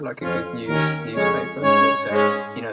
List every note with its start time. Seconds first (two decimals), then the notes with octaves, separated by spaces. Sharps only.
0.21 F2 F3 C#4 F4
0.68 D#2 D#3 C#4 A#4
1.15 F2 C#3 G#3 C#4 C#5
1.62 G#2 G#3 C#4 C#5
2.10 G#2 G#3 C#4